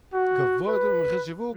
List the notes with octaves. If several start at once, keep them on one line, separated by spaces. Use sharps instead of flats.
F#4
B4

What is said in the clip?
גבוה יותר ממחיר שיווק?